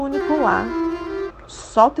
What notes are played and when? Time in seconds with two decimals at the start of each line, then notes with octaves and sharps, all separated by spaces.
0.12 G4
0.21 F4
0.28 G4
0.38 F4
0.63 F4
0.68 E4
0.89 F4
1.07 G4